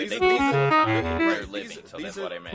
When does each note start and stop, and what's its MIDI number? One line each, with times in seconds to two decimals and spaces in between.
0.21 0.34 66
0.38 0.49 61
0.52 0.68 49
0.71 0.83 63
0.85 0.97 45
1.02 1.14 40
1.19 1.31 64